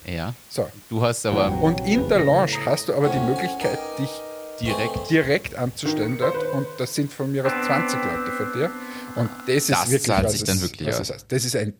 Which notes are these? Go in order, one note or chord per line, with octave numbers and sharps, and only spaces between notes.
A2 E3 F#3 B4 F#5
A#1 F2 C3 F#3 G5
F#1 E2 C#3 B4
A2 C#3 A#6
A#5 D#6
F2 A2 C#4 C5 F#5
G#5
D#4 A#4 B4 D#5 G5 G#5 A#5 D6
A3 C4 G#4 B4 C#6
D#3
C#7
C5
B4
B3 C4 D4